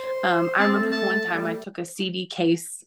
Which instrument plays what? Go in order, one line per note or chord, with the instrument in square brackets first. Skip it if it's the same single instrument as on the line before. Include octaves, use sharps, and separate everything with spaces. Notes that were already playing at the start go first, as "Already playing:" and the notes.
Already playing: [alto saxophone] C5
[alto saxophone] C4 [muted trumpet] A5
[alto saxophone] A3
[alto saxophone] A3 [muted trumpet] A5
[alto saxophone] A3
G3
A3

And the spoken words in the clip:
Um, I remember one time I took a CD case.